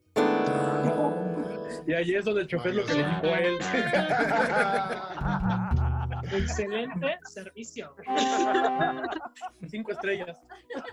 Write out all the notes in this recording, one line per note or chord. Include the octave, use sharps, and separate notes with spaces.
D#3 G#3 A3 B3 D4 E4
D4
F#2
F#3
C5
F#2
F4
D#4
D3 G3
A#2 F#3
D#2 B2
D#2
C4 G4 G5